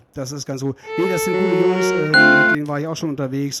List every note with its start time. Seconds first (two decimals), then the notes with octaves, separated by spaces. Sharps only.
0.86 A4
1.33 F#3
1.76 A#4
2.14 A3 C4 F4 F#6